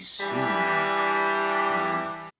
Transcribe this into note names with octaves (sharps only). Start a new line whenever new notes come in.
E3 G3 D4